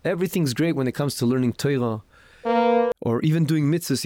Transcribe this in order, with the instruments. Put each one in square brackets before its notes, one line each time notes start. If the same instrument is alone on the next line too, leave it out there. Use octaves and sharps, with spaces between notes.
[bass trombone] A#3 [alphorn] B4